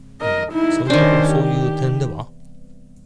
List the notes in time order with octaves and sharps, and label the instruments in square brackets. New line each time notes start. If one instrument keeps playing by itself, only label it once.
[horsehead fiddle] A#4 D#5
D#4 E4
[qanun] D#3 D4 [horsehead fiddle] C#4 C5
[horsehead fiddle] G4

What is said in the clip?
うん、そういうところ、そういう点では、